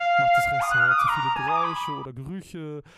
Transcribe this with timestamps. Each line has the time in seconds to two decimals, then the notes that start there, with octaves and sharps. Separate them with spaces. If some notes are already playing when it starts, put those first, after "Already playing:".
Already playing: F5
0.52 F5
0.61 D#6
0.71 F#6
0.80 F6
0.90 D#6
0.99 D6
1.08 A#5
1.36 G#5
1.48 D#6
1.57 D6
1.64 B5